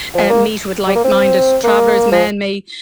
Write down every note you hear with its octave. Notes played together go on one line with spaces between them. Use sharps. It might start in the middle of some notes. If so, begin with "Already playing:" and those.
F3
A#3
G3
A#3
C4
A#3
F3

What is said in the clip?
uh, meet with like-minded travellers. Men may